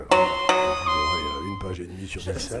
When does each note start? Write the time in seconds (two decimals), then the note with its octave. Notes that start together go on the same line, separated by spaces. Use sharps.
0.11 F#3 C6
0.49 F#3 D#6
0.87 C6